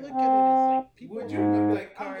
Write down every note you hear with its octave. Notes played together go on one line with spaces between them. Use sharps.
C4
G#2